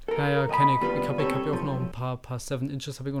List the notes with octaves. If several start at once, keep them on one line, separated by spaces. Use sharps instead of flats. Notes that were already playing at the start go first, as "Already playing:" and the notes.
A4 A#4
B2 D#5 G#5 B5
D3 G3 B3 F4 B4
C4 G4 A4 C#5
B1 F3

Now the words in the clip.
Ja, ja, kenne ich. Ich habe ich hab ja auch noch ein paar, paar Seven Inches, habe ich auch